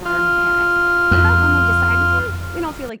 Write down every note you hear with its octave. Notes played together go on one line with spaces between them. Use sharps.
F4
F2